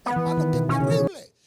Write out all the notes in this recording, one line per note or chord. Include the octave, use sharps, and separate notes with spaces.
B3
E3
E3
D#3
B2
B2 C#4
C#3
E3